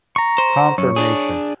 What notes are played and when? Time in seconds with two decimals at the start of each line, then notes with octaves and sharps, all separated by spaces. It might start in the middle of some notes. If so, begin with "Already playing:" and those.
0.16 A#5 C#6
0.38 C5
0.78 F#2 C#5
0.96 D4 G#4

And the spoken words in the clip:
confirmation,